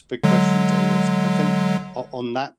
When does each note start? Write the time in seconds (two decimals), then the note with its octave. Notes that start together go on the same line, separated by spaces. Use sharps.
0.24 D3 F#3 G#3